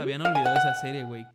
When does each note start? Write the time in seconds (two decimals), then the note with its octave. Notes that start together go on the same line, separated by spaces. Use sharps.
0.25 F5
0.35 G#5
0.45 F#5
0.56 F#5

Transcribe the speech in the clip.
habían olvidado esa serie, güey.